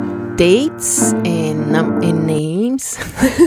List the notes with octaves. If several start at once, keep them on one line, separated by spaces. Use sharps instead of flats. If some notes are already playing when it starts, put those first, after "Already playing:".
Already playing: G2 A#2
A#2
A2
A#2
A2
G2
A2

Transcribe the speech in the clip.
dates and num- and names,